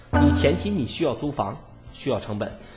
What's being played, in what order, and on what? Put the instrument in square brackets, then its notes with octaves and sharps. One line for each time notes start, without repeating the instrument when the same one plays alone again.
[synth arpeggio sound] F2 B3 D4 F#6